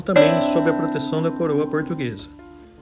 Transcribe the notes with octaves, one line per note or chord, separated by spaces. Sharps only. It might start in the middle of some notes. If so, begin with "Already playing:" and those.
C4 D4 E4 C#5 D5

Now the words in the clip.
também sob a proteção da coroa portuguesa.